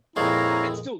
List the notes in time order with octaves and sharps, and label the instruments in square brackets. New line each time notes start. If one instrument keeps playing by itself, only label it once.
[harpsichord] F2 A#2 G#3 [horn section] C4 A#5 [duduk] E4 [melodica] C#5 F5